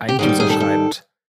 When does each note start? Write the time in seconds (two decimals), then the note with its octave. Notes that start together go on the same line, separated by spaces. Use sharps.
0.09 G4
0.19 G#2 D#3 G3 G#4
0.29 A4
0.40 G#4
0.50 A4
0.60 A4